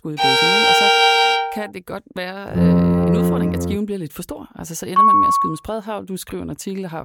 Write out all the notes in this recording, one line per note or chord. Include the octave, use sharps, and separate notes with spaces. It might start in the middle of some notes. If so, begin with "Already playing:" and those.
A#4 G5
F2
C#6